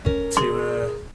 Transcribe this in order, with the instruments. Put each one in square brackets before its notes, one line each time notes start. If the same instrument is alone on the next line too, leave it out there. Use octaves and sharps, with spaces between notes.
[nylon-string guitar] C#4 A#4
[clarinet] G#4 [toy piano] C6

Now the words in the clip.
to uh,